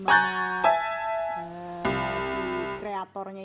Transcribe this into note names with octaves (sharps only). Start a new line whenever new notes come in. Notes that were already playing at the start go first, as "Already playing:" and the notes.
G#5 A#5 C#6 F#6 G6 A6
E5 G#5 A5
C2